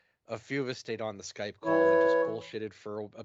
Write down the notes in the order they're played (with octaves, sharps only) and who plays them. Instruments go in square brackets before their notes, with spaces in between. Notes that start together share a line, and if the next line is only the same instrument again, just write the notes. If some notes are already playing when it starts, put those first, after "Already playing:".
[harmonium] E3 E4 C#5